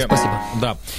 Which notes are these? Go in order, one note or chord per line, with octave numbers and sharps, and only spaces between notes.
G#2 F#3 C#4 G#5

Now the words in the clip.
Да, спасибо. Да.